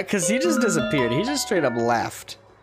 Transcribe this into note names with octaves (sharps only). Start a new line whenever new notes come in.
C5
A3
F6
D#5
B5
F#5
E4